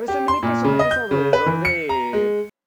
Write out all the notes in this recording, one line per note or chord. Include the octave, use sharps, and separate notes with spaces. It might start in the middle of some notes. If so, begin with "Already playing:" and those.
G4
C6
A#2
C#3
D#5
G6
C#3
B4
E3
C#7
A#5
G#3